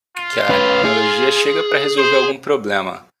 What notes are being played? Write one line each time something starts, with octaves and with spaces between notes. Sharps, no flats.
F4
C#4 B4
G#4
C5